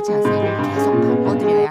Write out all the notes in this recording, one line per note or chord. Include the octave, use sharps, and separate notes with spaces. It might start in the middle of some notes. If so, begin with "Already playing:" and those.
Already playing: G#4
G#3
G#2
G3
G2
C#4 G#4
A#2
B3
G2
G#3 G#4